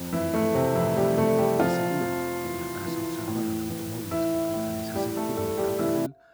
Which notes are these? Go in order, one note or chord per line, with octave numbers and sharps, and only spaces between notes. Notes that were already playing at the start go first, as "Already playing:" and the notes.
Already playing: F2
E3 E4
F2 A3
C3 C4
F2 E3 E4
G3 G4
C3 A3 A4
G3 G4
C3 F3 F4
F2
E3
E3
A2
E3
E3 E4
A2
E3 G3 G4
A3 A4
G2 A3 A4
G3 G4
E3 E4